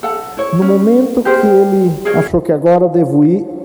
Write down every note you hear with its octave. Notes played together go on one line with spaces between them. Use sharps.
A4 F#5
E4 C#5
C#4
G4 G#4 A#4 C5
G#4 A#4 C#5 D#5